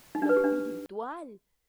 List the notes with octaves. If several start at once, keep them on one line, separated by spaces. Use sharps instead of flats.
D#4
D4
B4
G4
D4